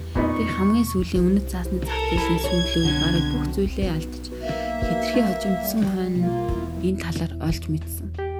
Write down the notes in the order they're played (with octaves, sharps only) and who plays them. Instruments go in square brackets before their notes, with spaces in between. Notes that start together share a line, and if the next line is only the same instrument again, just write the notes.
[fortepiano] A#2 B3 D#4 [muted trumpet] C#6
[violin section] A4 A#4
[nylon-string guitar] C#5 [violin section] G#6
[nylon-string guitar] B2 D3 F#3
[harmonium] A#3 E5
A#3 F4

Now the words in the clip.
Би хамгийн сүүлийн үнэт цаасны зах зээлийн сүрлийн үед бараг бүх зүйлээ алдаж хитрхи хожимдсан хойно энэ талаар олж мэдсэн.